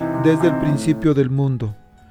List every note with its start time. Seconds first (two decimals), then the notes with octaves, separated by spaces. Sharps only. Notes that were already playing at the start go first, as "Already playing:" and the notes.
Already playing: C3 E3 C4 D#4
0.14 C3
0.40 E3 C4 D#4
0.68 A2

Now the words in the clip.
desde el principio del mundo.